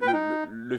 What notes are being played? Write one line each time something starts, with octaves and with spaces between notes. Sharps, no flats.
B4
G5
D#4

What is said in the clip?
le, le- le